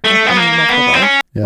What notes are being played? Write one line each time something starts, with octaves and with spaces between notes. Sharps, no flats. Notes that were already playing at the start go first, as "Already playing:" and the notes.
A3
B3
A#3
B3
C4
C#4